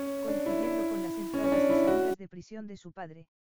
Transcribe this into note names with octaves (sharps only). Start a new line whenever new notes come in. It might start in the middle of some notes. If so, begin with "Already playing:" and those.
Already playing: C#4
D4
E4
E4
C#4
C#4
D4
E4
F#4